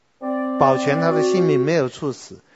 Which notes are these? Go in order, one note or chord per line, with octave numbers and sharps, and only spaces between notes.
C4 D5
F#4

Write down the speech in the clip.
保全他的性命，没有处死，